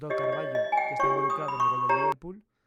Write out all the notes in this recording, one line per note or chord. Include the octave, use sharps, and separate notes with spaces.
G4 C#5 D#5
D#5
C#5
D#5
G#5
G5
G4 C#5 C#6
D#6
B5
C#6
G4 C#5 A#5